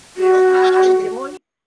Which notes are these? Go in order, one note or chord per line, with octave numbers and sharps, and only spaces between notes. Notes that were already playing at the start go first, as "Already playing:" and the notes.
F#4